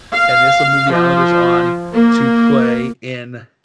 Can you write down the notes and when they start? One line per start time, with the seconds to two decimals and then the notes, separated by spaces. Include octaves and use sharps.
0.13 F5
0.92 F3
1.94 A#3